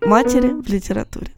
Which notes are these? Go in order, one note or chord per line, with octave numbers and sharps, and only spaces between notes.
A#4
B3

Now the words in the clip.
Матери в литературе.